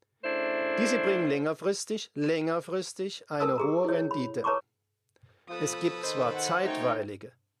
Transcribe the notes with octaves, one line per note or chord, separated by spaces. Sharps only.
C#3 A3 D4 E4 C5
A#4 B4 A5 D#6 E6
G4 G#4 A#5
E4 C#5
B5
B4 C#5 A5 A#5 C#6 D6
B2 F3 A4 B4 D#6
D#3 C5
F#5
F#2 A3 D#4 C#5 G5